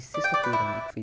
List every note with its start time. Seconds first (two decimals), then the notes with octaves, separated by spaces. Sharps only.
0.14 D5
0.24 G5
0.34 D5
0.43 B4
0.53 E4